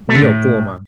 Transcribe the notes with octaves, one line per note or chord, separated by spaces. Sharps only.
A3
D3
A2